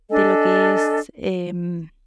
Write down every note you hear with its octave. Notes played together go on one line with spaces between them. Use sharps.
D4 A4 D#5 G#5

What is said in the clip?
lo que es